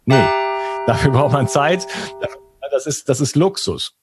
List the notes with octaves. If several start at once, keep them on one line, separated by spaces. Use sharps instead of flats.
G4 E5 G5 A#5 F#6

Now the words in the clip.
Nee, Dafür braucht man Zeit. Das ist, das ist Luxus.